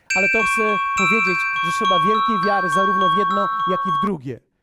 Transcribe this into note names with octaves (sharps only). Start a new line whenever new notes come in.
G6 D7 E7
C#6
C#6
E6 D7 E7
G6
C#6
C#6
E6
G6
C#6
C#6
E6
C#6
C#6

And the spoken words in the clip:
ale to chcę powiedzieć, że trzeba wielkiej wiary zarówno w jedno, jak i w drugie.